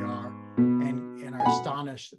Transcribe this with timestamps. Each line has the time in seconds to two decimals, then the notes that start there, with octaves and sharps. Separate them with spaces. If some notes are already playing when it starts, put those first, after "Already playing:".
Already playing: G#2 B3 C#6
0.57 B2 B3
1.40 G#5
1.46 B2 B3 F#5 B5